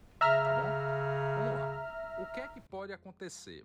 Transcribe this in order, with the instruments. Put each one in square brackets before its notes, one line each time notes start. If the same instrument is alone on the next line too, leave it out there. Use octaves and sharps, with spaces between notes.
[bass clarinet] C#3 [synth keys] E5 A#5 F6